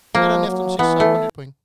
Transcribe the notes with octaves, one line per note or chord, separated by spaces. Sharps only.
F3 A#3
F#3
E3 B3
A3